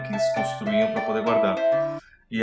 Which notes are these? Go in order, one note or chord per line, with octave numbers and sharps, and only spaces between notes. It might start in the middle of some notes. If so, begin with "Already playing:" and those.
Already playing: C3
E5 A5
C3 D5 G5
C5 E5
A3
D5 G5
E4 E5 A5
C5 E5
D3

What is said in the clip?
que eles construíam para poder guardar. E